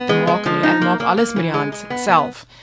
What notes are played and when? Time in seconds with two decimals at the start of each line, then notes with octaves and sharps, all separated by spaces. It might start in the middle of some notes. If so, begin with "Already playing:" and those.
Already playing: B3
0.09 G#3
0.27 G#3
0.46 F3
0.63 D#4
0.82 A#3
1.00 A#3
1.17 A#3
1.36 E3
1.54 G#3
1.72 G#3
1.90 B3
2.09 B3